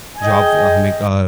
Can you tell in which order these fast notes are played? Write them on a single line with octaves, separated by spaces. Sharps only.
G#5 D#5 G5 G#4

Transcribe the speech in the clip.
जो आप हमें